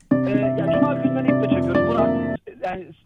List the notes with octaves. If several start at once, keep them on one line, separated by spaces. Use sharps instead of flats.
C3 D5
C3
E5
E3
E5
D5
C3
C3
C3 D5
F2 D5
F2 D5
A#3 E5